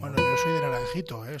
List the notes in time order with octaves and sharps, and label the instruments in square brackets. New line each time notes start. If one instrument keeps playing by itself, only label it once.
[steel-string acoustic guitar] B4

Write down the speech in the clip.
Bueno, yo soy de Naranjito, ¿eh?